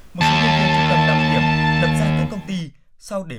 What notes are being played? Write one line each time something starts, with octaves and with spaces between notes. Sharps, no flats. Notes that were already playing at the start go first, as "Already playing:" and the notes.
D#2 A5